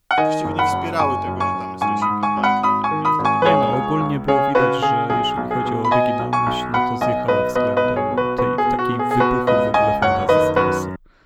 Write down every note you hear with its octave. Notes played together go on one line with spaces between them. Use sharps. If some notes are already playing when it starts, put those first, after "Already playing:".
F#5
D#3 D#5 G#5
F#1
F#5 B5
F#2
F#1 G#5 C#6
F#2
G#5 C#6
F#2
G#2 G#5 C#6
B5 D#6
G#2
G#5 C#6
G#1
F#5 B5
G#1 B5 D#6
G#5 C#6
D#3
B5 D#6
G#1
G#5 C#6
B4
C#2 G#4 C#5
C#2
C#2
C#3 G#4 C#5
C#3 F#4 B4
C#3 G#4
B1 G#4
B1
G#4
B2
B5
B2 D#5 G#5
B1
G#5 C#6
B1
B2 F#5 B5
B1 D#5 G#5
B1 B4 D#5
B2 B4 D#5
B4 D#5
B1
G#4 C#5
B2
F#4 B4
B2 F#4 B4
G#4
B2
F#4
B2
G#4
G#4
B2 F#4 B4
C#2 B4 D#5
C#2 D#5 G#5
F#1 C#5 F#5
D#3 B4 D#5
F#2 F#4 B4